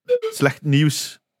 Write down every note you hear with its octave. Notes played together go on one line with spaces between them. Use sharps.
B4
A4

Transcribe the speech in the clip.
slecht nieuws